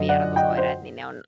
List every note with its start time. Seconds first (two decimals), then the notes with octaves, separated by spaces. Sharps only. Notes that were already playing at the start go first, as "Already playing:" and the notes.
Already playing: F#2 D3 F#3 D#5
0.09 D5 F#5
0.36 D#5 G5
0.57 C5